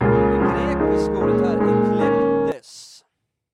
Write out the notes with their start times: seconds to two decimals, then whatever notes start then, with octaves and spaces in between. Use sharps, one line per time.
0.01 C#2 C#3 A#3 F4 G#4
0.39 C#2 C#3 F3 C#4 F4
0.79 D#3 G#3 D#4 G#4
1.20 A#2 G#3 C#4 G#4
1.59 A#2 G#3 D#4
1.99 D#3 A#3 C#4